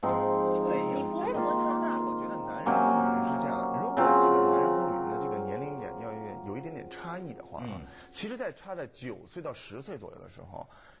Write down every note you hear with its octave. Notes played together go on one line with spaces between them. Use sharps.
G#2 F3 C4 D#4
D#3 A#3 F4
C3 F#3 A#3 C#4
C#3 F#3 C4 F4